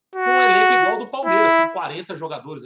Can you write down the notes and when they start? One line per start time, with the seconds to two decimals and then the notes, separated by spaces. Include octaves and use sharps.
0.15 F#4
1.25 E4